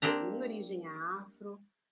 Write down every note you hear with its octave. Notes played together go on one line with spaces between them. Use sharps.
A#3 C4 D4 G4 A#5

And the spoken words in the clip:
a minha origem é afro,